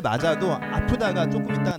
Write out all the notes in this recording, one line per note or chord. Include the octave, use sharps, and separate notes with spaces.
D3 G#3 B3
D3 G#3 B3
C#3 G#3 D4 A4
C#3 G#3 D4 A4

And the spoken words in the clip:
맞아도 아프다가 조금 있다가